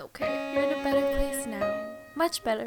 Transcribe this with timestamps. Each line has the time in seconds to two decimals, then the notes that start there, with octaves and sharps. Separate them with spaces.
0.22 C#4 D#5
0.56 C#5
0.92 C#5
1.61 D#5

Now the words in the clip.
okay. You're in a better place now. Much better